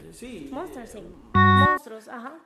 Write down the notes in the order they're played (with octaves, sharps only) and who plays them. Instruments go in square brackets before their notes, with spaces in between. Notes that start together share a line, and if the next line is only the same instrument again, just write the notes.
[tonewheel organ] G2 A#6 [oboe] F#4